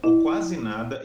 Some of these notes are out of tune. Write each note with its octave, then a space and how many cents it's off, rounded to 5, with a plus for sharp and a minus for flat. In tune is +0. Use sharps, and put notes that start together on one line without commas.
E4 +0 D#5 +0